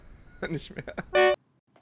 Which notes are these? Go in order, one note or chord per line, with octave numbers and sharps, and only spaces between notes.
F#4 D5